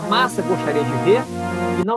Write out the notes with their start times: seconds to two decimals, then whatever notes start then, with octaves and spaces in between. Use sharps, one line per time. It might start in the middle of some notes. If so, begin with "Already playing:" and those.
Already playing: F3 G#3
0.25 B2 A#3 D#4
1.22 F#2 F3 A#3 F4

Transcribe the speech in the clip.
massa gostaria de ver e não